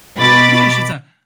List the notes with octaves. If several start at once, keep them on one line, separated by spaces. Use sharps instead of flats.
B2 B5 D6 A6